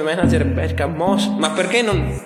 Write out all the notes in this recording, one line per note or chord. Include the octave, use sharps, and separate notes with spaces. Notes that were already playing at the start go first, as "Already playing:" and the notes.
F2 C3 A#3 C#4
G#3 C4
C2 C3